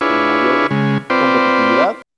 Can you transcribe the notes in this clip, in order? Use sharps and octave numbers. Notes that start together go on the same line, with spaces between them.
D4 E4 F4 G#4 B4 C#5
C#3 G#3
C4 F4 B4 C5 D5 G5